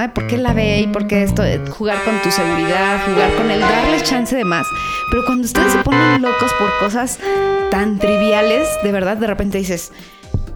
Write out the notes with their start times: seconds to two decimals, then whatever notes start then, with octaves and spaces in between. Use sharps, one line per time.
0.17 A2
0.48 F#1
0.77 G#3
1.13 G3
1.28 A#1
1.52 C#3
1.91 G3
3.17 D#3 G#4 F#5
3.60 E4 F4 B4 F#5 C6
4.43 D#6
5.55 G3 B3 C4 G4
5.92 B2 A4 B4 C5 F#5 C6
6.26 B4 D#5
7.23 G4
8.01 D#5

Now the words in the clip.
De por qué la ve y por qué esto, eh, jugar con tu seguridad, jugar con el darles chance de más. Pero cuando ustedes se ponen locos por cosas tan triviales, de verdad, de repente dices,